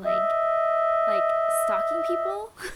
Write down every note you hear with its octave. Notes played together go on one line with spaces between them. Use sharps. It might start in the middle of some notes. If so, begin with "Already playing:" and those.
D#5 E5